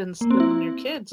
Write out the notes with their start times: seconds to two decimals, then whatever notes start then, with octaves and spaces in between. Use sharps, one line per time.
0.21 A#3
0.30 C4
0.40 E4